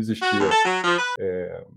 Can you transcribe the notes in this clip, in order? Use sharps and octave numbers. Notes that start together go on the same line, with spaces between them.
F#4
D#2
A4
F#3
F3
B4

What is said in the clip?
existia é,